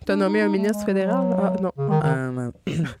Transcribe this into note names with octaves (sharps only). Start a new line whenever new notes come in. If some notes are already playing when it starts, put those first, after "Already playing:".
D4
D#4
D#4
A3
G#3
G3
F#3
C#3
D#3
D#3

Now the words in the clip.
T'as nommé un ministre fédéral? Ah, non. Euh,